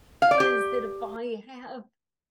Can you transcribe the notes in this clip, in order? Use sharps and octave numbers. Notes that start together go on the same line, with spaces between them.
F5
D5
G4